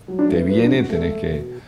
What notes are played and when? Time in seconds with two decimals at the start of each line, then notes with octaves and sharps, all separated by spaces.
0.08 F#3
0.19 D4
0.28 A3
0.33 B3
0.48 F#3 B3
0.64 D4
0.69 B2
0.79 F#4
0.89 A3 A4
1.09 A3
1.30 B2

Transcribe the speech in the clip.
te viene tenés que